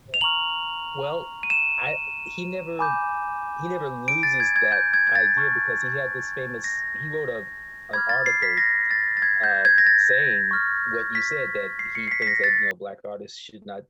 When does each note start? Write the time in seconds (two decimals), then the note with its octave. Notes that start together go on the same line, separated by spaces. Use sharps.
0.14 F7
0.21 A#5 C#6 F6 F#7
1.43 D#7
1.50 E7
2.79 G#5 B5 D6 G6
4.08 D7
4.23 A6
4.40 G#6
4.56 G#6
4.72 G6
4.94 G#6
5.07 G#6
5.15 A6
5.37 A5 C#6 F6
6.64 A#6
7.93 B5 D6 F6 G#6
8.09 A6
8.26 C7
8.42 B6
8.57 A#6
8.91 A6
9.17 A6
9.22 G#6
9.44 G6
9.65 G#6
9.78 A#6
9.87 A6
10.51 C#6 F6
11.15 B6
11.79 C7
11.95 C#7
12.08 C7
12.12 B6
12.22 B6
12.27 A#6
12.44 A6